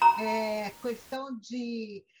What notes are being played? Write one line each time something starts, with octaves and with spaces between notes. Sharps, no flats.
A#5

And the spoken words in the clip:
é, questão de